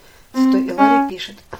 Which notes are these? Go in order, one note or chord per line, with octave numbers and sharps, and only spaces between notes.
C4
C#4